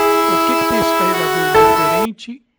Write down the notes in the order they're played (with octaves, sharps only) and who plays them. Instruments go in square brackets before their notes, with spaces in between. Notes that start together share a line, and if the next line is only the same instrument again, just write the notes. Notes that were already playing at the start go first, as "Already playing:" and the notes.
Already playing: [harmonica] E4 E5 [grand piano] G#4
[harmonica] E4 E5
F#4 F#5
[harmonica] E4 E5 [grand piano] A4
[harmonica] E4 E5